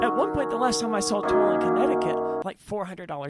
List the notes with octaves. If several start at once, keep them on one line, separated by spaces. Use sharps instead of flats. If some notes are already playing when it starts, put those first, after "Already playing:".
Already playing: D#3 F#3 C#4 F#4
F#2 D#3 A#3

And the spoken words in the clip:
At one point, the last time I saw Tool in Connecticut, like four hundred dollar